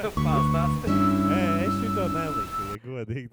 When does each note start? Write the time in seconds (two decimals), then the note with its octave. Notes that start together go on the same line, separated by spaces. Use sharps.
0.17 D2 B4 C#6
0.87 G2 C#4 D4 E4 E6